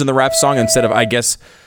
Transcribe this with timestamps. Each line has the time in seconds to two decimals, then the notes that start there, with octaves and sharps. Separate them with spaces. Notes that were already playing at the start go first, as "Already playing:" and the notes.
0.18 D#5
0.25 E5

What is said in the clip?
in the rap song instead of I guess.